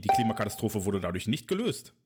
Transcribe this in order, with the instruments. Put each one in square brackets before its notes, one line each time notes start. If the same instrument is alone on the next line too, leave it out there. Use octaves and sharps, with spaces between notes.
[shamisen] G5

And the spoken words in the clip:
Die Klimakatastrophe wurde dadurch nicht gelöst.